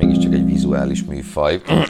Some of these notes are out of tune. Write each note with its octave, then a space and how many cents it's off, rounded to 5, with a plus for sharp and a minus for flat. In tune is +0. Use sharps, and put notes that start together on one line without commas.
F3 +0 G#3 -40 C4 +0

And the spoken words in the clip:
mégiscsak egy vizuális műfaj,